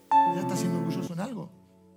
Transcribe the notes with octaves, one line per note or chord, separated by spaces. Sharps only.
C#4 A5
F3
C3
A3
F3
C#4